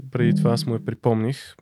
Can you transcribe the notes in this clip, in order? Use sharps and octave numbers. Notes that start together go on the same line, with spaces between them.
D#3 G3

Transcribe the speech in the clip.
преди това, аз му я припомних,